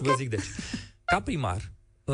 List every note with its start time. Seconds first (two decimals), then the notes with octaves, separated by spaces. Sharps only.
0.09 C5
1.08 F5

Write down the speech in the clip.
vă zic de ce. Ca primar, uh,